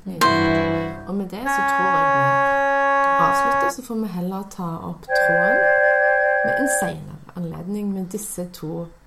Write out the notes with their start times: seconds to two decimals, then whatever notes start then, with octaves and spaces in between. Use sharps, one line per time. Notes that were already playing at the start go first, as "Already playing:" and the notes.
0.21 G2 E3 E4 F#4 C5
1.45 C#4 C#5
5.09 C5 D5 G5 G#6